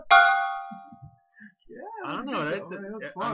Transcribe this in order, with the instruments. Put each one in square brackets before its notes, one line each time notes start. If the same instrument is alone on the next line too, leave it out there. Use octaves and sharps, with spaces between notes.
[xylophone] F5 G5 C#6 D#6 F6 F#6